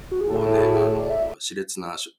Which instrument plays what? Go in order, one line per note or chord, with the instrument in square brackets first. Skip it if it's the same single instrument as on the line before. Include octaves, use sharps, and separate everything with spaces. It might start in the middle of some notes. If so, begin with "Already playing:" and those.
[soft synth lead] F#4
G#4
[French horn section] A2 [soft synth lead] A4
[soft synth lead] G#4
F#4
G#4
A4
D5
E5